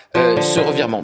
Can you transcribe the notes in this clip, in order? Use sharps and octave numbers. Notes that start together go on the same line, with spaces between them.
F3
D3
D3